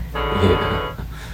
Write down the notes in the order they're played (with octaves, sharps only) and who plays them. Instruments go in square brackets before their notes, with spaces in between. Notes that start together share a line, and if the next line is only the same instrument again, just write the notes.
[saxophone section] E2 B2 D3 C#4 G#4 B4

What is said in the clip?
Yeah.